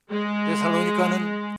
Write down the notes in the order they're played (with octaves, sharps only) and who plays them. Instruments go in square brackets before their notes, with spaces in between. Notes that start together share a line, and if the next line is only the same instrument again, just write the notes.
[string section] G#3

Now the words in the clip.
데살로니카는